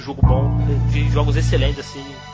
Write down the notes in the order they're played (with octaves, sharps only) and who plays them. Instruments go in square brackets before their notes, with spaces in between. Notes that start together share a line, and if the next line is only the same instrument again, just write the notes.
[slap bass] A#1 D3